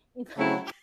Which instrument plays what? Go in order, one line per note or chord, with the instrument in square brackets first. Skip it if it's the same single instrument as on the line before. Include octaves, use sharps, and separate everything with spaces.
[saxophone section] C#3 F#3 A3 C4 E4